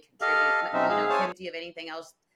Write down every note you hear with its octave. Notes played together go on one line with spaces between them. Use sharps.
G4 A4 D#5 F5 F6
B2 F#3 C4 C#4 D#4 E5
G#3 G#4 F5 E6
C5 C#5 G#5 A5